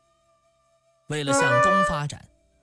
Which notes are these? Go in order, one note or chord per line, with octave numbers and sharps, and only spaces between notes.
C#4
B4
D5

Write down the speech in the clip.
为了向东发展，